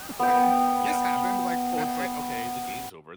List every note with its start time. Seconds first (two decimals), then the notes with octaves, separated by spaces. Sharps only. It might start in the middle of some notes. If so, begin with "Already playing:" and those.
0.19 B3 G5